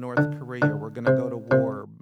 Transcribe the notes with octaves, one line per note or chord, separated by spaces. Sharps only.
D3
D3
C3
C3